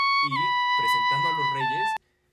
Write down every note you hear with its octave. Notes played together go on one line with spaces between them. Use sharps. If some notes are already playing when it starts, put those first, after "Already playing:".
Already playing: C#6
C#6
B5
A5